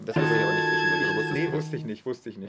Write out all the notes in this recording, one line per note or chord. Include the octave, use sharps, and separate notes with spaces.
D#3 F4 F#4 A4 A5 G#6